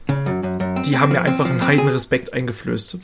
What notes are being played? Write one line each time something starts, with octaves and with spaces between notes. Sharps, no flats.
C#3
F#2
F#2
F#2
C4
C4
F3
C4
F3
C4
G#4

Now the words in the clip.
die haben mir einfach einen Heidenrespekt eingeflößt.